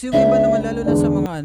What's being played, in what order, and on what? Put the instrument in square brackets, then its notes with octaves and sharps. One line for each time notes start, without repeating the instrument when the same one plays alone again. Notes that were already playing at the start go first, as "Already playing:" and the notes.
[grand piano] C#2 C#3 G#3 D4 [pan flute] E5
[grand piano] E2 D3 G#3 D4